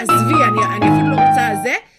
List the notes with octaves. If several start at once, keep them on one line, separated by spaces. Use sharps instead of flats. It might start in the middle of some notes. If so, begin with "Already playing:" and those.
A#2 E6
D#6
C#6
G#2 D#3 G#5
G5